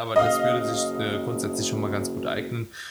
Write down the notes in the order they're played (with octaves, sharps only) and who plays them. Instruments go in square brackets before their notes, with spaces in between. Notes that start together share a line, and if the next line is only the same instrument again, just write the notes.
[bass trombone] F#1 [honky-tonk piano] D#5 F5